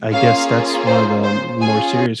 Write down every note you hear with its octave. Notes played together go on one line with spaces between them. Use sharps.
A#3 C#4 F4 G#4 F5
C5
C5
C#4 F4 G#4 G#5